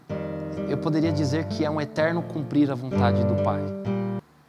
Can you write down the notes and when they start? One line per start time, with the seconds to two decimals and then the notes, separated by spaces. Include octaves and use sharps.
0.09 F2 D#3 G3
0.57 G3
1.04 G2 F3
1.51 A3
1.97 A#2 F3
2.91 G2 D3 G3
3.38 G3
3.85 A#2 G3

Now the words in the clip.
eu poderia dizer que é um eterno cumprir a vontade do Pai,